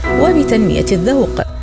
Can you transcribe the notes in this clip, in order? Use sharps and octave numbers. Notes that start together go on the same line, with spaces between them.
C3 F#3 B3 E4 B6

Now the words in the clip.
وبتنمية الذوق.